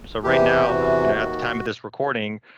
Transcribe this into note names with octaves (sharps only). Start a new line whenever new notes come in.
E2 C3 E3 G4
E2 C3 E3 F#4
D#2 D#3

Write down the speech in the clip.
So right now, you know, at the time of this recording,